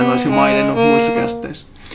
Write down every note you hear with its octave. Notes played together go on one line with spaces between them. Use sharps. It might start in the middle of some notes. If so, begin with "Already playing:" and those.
Already playing: B3
G#3
A#3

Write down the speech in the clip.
en olisi maininnut muissa kästeissä.